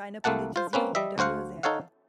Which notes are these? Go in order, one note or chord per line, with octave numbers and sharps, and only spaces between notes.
C2 A3 A#3 F#5 A5
F4 C5
A#3 C4 C#4 B4
G3 D#5 E5
D2 F#4 C5 F5 F#5
D#4 A4 C#5 F5 F#5